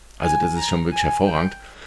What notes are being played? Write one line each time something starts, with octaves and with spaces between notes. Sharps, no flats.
G#5
A#5
G#5
G5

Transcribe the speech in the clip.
Also das ist schon wirklich hervorragend.